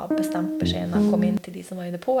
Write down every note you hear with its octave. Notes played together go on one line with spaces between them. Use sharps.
D#4
F2
G#3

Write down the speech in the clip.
bestemt beskjed når jeg kom inn til de som var i depot.